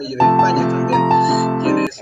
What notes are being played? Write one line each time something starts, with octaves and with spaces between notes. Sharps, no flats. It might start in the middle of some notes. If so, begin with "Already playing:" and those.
C3 F3 A3 A5
A5
C3 F3 A3
C3 F3 A3 A#5
A5
C3 F3 A3
D#3 G3 C4 D#4